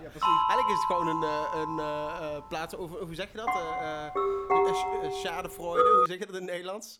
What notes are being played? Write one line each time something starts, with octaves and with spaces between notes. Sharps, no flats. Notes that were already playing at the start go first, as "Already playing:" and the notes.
A5 B5 C6 E6
F#5 C6
G4 E6
G4 F#5 A#5
A4 B4 D#6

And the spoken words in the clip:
Eigenlijk is het gewoon een, eh, een eh, eh, plaats over, hoe zeg je dat? Eh, eh, sch- Schadefreude, hoe zeg je dat in het Nederlands?